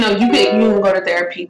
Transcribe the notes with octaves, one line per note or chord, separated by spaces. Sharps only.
F#5
G4
B4
D#5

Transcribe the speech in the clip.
know you could you can go to therapy,